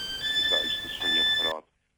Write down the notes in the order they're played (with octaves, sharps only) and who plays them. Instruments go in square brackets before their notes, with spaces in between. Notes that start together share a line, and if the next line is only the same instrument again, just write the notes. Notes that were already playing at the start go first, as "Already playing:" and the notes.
Already playing: [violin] G6
A6
A6